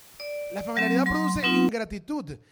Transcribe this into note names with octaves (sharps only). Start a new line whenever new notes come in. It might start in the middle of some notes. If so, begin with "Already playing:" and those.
D5
F#3 C4
F#3 C6
F#3 C4 D#4 F4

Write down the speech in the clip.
La familiaridad produce ingratitud.